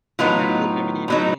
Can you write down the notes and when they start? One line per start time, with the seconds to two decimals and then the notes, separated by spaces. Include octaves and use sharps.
0.19 A2 F#3 B3 D#4 F4
1.08 A2 F#3 B3 D#4